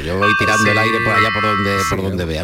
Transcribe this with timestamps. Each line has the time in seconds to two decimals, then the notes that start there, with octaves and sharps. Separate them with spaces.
0.21 C#6 D6 G6 D#7 F#7
0.65 G6 A6 B6 C7 D#7
1.14 E6 A#6 C7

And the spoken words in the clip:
Yo voy tirando el aire por allá por donde, por donde vea.